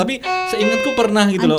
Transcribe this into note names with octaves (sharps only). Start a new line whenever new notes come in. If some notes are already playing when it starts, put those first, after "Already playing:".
F#4
C5